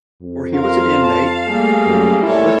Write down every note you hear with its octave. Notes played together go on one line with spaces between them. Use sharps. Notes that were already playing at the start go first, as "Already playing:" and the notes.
F2
F4 A#4 F5
A5
G3 A3 A#3 G#4
F#2
A#2 E4 A4 C#5